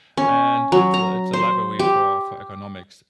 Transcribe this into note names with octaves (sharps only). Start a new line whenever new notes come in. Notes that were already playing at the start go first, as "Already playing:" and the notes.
C#4
F#3
A#5
C5
G4